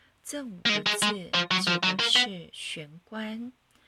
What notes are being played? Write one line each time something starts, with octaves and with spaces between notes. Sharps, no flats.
A#3
G#3
G#3
G#3
F3
F#3
F3
F#3
A#3
B3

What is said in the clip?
这五个字指的是玄关。